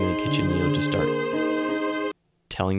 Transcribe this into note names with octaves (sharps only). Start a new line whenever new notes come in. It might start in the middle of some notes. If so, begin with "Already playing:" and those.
Already playing: D#4 G#4 C5
D3
D3
A#3
D#4
D#4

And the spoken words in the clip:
in the kitchen and you'll just start telling